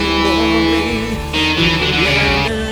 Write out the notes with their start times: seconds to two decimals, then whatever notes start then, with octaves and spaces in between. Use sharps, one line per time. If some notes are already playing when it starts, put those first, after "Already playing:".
Already playing: E3
1.34 D#3
1.57 E3
1.82 D3
1.93 D3
2.05 C#3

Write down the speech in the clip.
我灵，无人能